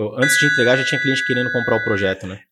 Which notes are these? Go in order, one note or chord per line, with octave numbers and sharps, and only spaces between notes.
F#6 G#6 B6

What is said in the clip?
antes de entregar, já tinha cliente querendo comprar o projeto, né?